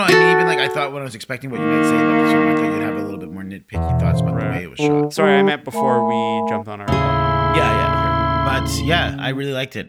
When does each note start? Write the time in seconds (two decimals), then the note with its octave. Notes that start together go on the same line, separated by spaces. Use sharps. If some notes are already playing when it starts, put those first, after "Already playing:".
0.08 F#4 A4
1.55 D#3 A#3
3.74 E2
3.88 B2
4.02 F#1
4.13 C5
4.32 B3
4.79 D3
5.18 G3
5.72 A3 A#4 E5 G#5 B5
6.88 D#2 A2 C#3 E4 G#4 C6